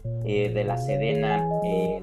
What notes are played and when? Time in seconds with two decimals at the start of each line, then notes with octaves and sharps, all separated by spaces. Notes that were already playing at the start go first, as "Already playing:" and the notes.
0.04 A#2 C#5
0.26 G#4
0.36 A#2
0.47 F4
0.67 B2 F5
0.83 C3
0.88 C#3 C#5
1.09 D#3 G#4
1.30 E3 G#5
1.51 D#5
1.62 F3
1.72 A#4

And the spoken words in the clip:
eh, de la Sedena, eh,